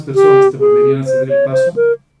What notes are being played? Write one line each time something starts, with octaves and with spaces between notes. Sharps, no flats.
G4
G#4
C5
C#5
C5
A#4